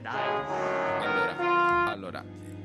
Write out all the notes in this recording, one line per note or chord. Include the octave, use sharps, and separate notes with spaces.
A1 C#3 F#3 G#3 G#4
F#2 A2 D#3 F#3
D#3 B3 A#4
F4